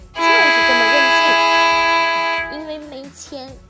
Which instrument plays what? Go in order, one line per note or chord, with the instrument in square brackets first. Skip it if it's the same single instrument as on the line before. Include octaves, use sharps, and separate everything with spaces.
[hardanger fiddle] E4 G#4